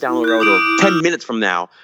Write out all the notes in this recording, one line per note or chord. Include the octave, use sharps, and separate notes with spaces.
E4
F#6 G6
E3 D6 D#6 D7
E4
E6 F6